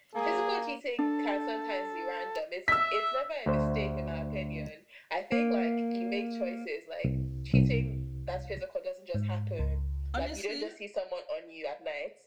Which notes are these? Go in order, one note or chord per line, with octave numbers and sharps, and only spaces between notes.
A#3 G#4
D4 A4
E5 E6 B6
D2 C5
A#3
C2
C2
G#2
C#2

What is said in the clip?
Physical cheating can sometimes be random. It's it's never a mistake in my opinion. I think like you make choices. Like cheating that's physical doesn't just happen. like you don't just see someone on you at night.